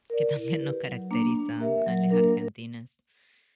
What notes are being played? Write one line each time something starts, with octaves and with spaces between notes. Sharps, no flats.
A#4 D5
E4
G4 B4
F#3
A#3 D4
D4
G4 A#4 E5
F#3
A#3 D4 A#4